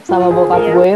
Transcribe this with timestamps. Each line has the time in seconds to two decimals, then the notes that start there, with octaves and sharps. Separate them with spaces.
0.09 F4
0.30 G#4
0.53 A#4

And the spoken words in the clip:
sama bokap Iya. gue